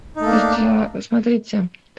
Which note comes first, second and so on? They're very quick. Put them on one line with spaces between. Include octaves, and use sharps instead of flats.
D#4 A3 A#3 D4